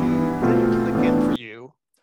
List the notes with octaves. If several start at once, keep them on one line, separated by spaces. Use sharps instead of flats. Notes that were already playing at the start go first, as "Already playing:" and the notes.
Already playing: G2 E3 B3 E4
B2 A3 C4 F4
A2 E3 B3 D4